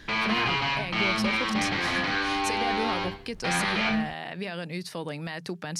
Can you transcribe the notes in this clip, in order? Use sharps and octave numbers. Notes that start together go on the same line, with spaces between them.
A2
A#2
C#3
C#3
A2
A2
G2
F2
F2
G2
F2
G2
A2